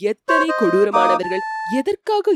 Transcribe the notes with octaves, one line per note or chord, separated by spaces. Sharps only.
C5 C#5
C5 D#5
A#3 D#4 D6 D#6
A5